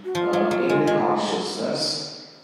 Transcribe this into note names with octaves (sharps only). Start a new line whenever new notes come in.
F#4
F3 F4
F#3
F#3
G#3
G#3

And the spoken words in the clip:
uh, in the consciousness,